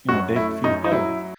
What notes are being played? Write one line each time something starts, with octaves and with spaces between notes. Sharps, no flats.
F#2 F#4
A3 E4
F#2 D#4
D#4
F#3 E4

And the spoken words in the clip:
You know, they feel held,